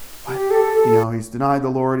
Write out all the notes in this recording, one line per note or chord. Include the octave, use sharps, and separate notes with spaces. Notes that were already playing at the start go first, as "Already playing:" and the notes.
G4
A4
A4